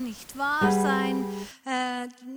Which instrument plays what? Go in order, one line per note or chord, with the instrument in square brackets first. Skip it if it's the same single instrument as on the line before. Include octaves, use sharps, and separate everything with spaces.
[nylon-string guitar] G3 G#4 B4 F#5